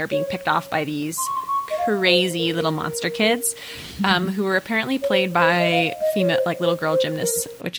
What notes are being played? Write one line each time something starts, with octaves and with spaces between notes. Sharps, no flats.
C#5
C6
C#6
C6
C#6
D#5
F5
C5
A#4
A#4
C#5
C5
C5
D#5
F5
D#5
C#5
C5
C5
C5
A#4